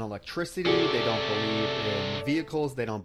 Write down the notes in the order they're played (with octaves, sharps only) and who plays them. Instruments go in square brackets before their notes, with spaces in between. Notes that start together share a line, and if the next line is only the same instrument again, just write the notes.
[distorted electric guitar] C3 C#4 [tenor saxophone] A3 [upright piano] F#4 G#4 [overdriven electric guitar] D5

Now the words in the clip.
electricity. They don't believe in vehicles. They don't